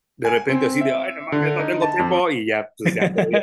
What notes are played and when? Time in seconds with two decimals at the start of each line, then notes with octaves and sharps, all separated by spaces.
0.25 G#5
0.49 C4
0.81 E5
1.32 D3
1.59 D#4
1.82 A5
1.99 F2